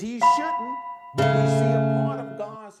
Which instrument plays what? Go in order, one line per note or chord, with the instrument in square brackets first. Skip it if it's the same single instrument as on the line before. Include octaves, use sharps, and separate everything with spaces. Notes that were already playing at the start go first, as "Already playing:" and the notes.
[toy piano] F5 B5
[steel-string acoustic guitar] C#3 A3